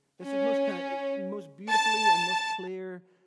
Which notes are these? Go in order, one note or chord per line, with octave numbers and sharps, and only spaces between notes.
C#4
A5